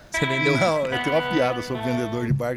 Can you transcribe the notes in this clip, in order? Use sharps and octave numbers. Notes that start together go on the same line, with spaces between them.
E4
B3
A3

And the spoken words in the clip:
Você vendeu. Não, eu tenho uma piada sobre vendedor de barco.